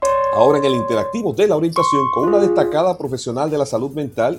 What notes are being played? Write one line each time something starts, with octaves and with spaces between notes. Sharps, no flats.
C#5 D5 C6
C6 C#6
F4 G#4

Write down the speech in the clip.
ahora en el interactivo de la orientación con una destacada profesional de la salud mental